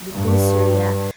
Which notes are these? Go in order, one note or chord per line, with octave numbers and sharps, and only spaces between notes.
G2